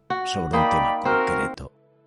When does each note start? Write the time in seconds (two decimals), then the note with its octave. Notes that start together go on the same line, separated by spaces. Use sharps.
0.10 F#4
0.53 A#3 D#4 D5 G5 B5
1.05 C4 F#4 A#4